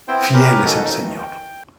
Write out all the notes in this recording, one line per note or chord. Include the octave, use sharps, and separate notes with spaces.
B3 C4 E4 C5 G5
C#4 G4 A#4 B4
F2 B2 D#3 F#4 A4 D#5
D#2 D#4
D#3 E3
G5